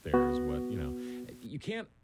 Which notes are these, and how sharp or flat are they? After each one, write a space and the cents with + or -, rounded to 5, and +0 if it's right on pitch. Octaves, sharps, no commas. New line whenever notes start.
B3 +0 F#4 +10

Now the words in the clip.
there is what, you know, you can't.